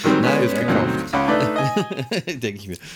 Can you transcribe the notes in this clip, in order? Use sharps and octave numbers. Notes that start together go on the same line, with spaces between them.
G#2 D#3 F#3 G3 C4
G#3 B3 C#4
D2 G2 F#3 C4 D#4
C#2 C#3 F#5 B5
A3 D4 D#4 B4 D5 E5
D#5 G#5